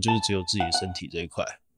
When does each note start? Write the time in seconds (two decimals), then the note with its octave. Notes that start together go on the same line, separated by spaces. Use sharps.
0.08 A5
0.60 F#5
0.74 F#5